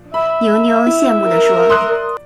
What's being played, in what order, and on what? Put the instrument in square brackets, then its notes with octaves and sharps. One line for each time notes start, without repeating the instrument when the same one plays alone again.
[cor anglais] E5 [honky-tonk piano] B5
[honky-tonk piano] E4
[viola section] A#4
[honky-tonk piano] C6 D#6 F#6